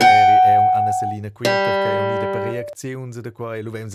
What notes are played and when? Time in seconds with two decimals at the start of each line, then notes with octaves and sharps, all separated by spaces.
0.01 F#5 G5
1.45 G3